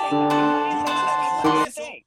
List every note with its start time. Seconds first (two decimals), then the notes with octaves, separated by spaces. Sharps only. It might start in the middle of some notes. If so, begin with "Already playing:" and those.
Already playing: G4 D5 A5
0.11 D3
0.30 C5 F#5 A5
0.87 C5 F#5 A5
1.44 D#3 D5 F#5 C6